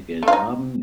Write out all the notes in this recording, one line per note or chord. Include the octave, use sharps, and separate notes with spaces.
A3
F4
D#4